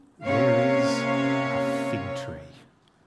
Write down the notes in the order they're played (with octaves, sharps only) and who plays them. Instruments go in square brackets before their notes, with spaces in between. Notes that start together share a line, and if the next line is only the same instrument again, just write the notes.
[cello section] C3 A#3 C#4 C#5 F5